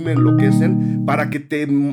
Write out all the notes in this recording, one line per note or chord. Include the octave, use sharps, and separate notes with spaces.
B2
D#4
D#3
G3
A#3